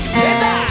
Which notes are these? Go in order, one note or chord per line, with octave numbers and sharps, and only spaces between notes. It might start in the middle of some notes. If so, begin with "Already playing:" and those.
A#3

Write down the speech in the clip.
배달.